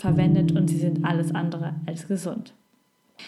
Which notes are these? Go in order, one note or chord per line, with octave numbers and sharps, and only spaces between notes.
D3 E3